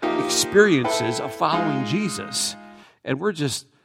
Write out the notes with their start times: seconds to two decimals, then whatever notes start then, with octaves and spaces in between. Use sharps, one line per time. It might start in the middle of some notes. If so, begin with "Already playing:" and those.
0.02 F3 A#3 D#4 G4
0.84 E4 A4 B4 G5
1.53 G#3 D#4 F4